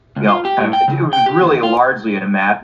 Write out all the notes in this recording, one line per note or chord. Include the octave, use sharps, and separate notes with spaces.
C#2
F4
G4
A2
G5
C#3
G5
G4
D#2
F4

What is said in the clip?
you know, kind of, it was really largely a map.